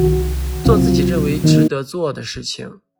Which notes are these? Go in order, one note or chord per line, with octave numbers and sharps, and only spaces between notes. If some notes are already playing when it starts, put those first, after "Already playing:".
Already playing: C2 C3 D#3 F#4
C#2 C3 F#3 C4 F4
D#3 A#3 D#4